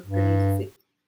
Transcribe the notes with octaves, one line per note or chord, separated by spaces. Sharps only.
G2